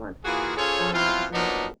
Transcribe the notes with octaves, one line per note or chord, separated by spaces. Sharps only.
E3 A#3 F4 F#4 G#4
C#4 F4 G#4 A4 C5 C#5
B2 C4 E4 F4
F3 F#3 A#3 B3 D4 D#4